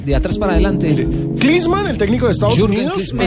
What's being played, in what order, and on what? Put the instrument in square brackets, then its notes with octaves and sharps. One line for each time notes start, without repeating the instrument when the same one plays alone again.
[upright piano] D#4
G#3
D#4
C#3
E3
C#3
A#3
E3
D#2
D#2
E1
D#2
A#1